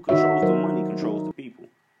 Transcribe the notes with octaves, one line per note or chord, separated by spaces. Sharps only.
D#3 D#4 F#4 C#5 E5
F#3 D#4 A#4 C5
D#4